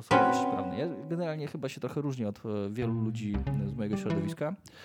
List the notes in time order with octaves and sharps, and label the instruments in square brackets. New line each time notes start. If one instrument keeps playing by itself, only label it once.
[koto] C4 C#4 F#4 B4
[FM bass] A#2
C2
C#3
G3
E3